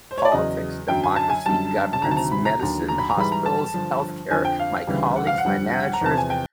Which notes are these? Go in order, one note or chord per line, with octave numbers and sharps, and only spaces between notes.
C5
C#5
D5
E2 C#3 F#3 D#5
F#2 D3 F#3 G5
G#5
A5
G#5
F#2 D3 G3 A5
A5
D2 C3 D#3 F#3 A#5
A5
A#5
B5
A#5
D#2 D3 F#3 A#5
A#5
B5
A#5
G#2 E3 G3 B5
A#5
A5
G2 D3 F3
F2 D3 F3 G#5
G5
F5
D2 C#3 E3 G3
F#5
F5
F#5
F2 D3 G3
A#5
E2 C3 F3 A5
G#5
G5